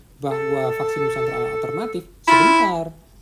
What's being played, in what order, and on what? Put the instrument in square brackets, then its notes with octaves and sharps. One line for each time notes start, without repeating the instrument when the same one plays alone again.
[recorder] A4
[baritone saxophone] E4 [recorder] F4